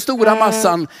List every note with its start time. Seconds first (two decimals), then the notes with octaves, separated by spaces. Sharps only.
0.20 A3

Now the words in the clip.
stora massan